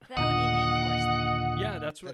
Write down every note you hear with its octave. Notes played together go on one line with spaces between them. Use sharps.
D#2 A#2 D3 D#5 F#5 D#6